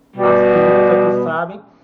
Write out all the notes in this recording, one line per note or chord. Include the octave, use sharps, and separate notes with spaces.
B2 G3 B3